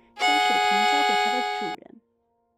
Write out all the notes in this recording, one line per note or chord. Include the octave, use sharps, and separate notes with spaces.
G#4 F#5